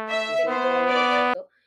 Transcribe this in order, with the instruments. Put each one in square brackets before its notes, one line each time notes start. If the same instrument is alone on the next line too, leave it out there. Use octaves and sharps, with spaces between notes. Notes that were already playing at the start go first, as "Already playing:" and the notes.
Already playing: [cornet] A3
[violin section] E5
[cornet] B3 [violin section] C5
[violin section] D5